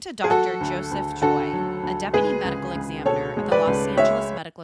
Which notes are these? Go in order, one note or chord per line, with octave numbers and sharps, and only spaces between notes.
G#4
F#3 F#4 A4
D2
D2
D3 F#4 A4
F#3
D2
G#3 G#4 B4
C#2
C#2
B2 A4 C#5
G#3
B4 D5
C#2
G#3 C#5 E5